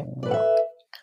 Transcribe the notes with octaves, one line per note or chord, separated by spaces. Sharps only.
A4 B4 D5 E5 F#5